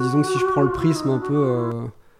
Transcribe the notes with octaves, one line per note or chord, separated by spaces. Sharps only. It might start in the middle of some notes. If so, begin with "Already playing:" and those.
Already playing: F#4
F4
E4
D#4
D4
F#4
F#4
F4
E4